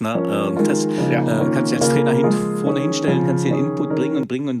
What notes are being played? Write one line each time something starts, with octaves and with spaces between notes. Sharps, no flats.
F3 C#4 A#4
D#3 G#3 F4 A#4
C#3 F3 A#3 D#4
D#3 A#3 C#4 F4 A#4
C#3 A#3 F4 A#4
F3 G#3 F4 G#4
D#3 C#4 G#4
C#3 F3 C#4
D#3 C#4 G#4
D#3 C#4 A#4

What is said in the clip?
Ne? Äh, das ja. äh, kannst dich als Trainer hin, vorne hinstellen, kannst den Input bringen und bringen und